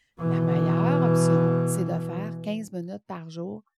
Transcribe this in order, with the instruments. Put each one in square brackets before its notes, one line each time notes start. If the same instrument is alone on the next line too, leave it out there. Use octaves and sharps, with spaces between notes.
[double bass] B2 E3